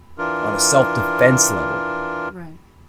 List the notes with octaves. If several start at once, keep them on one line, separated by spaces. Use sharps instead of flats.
E3 D4 F4 A#4